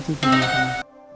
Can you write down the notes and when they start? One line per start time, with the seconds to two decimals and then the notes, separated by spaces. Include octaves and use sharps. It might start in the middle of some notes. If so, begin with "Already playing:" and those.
0.23 C4
0.32 D#4
0.42 F#5